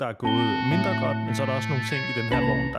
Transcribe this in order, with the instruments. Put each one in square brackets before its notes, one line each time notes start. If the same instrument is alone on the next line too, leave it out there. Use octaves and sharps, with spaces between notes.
[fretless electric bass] C4 [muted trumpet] F#4 [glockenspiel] A5 G7
[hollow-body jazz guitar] A2
[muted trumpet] A3
C#5
[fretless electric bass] C2 A#3 C#4 [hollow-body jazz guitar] B4 A5 [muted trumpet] A#5